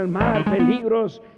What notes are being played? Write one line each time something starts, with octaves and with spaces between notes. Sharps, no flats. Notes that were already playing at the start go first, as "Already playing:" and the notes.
A1
D#3
G#3
B3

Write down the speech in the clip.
el mar, peligros